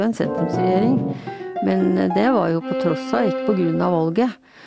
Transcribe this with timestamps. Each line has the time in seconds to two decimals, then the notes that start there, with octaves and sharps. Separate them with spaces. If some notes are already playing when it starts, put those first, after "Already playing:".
0.23 A#3 B3 D4 A4 C5
0.37 F3 E5
0.53 B2 E4 F#4 F#5
0.70 G3 A3
0.82 D3 E3 A#3
0.97 C3 A#3 C#4
1.27 G4
1.40 F#4
1.56 F5
1.68 G#4
1.80 F4
1.98 F5
2.10 G#5
2.24 D#4
2.62 C4 C5